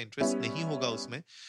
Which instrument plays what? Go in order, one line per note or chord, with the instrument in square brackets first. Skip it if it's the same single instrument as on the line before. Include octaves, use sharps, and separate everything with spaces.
[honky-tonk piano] G3 B3 C#4 E4